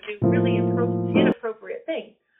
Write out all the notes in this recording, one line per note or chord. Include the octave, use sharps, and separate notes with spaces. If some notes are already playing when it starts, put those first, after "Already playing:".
A2 F3 A#3
F3 A3 C4 D#4 F#4